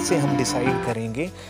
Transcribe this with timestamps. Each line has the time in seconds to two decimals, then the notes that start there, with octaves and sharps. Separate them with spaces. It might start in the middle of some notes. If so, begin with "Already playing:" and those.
Already playing: G2 F4
0.09 D3
0.28 G2
0.47 D3
0.66 F2 G4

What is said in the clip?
से हम डिसाइड करेंगे